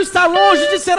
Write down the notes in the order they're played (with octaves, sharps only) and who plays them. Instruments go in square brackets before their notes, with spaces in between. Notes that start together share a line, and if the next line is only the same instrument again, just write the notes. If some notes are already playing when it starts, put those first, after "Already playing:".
[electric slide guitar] D5